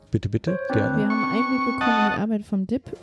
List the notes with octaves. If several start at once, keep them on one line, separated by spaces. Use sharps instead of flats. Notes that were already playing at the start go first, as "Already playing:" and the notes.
C5 C#5
C4 D4 B4
C#6
D#5 F#5 A5